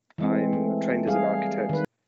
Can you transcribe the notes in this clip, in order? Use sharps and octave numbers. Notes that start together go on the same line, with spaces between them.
E3 G#3 C4
A3
G3 G#4 F5
D#3 B4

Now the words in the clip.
I'm trained as an architect.